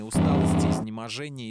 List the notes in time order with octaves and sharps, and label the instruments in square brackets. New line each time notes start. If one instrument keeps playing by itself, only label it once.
[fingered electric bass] E2 G2 E3